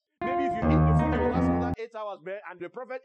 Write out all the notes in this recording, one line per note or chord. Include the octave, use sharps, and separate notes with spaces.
F4
D#2
D#4
B3
F2